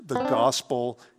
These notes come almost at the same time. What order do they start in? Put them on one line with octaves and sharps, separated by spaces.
B3 C4 D4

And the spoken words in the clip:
The gospel